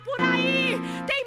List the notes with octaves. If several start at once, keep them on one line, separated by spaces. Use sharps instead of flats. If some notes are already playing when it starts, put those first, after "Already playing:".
F3 A#3 C4 E4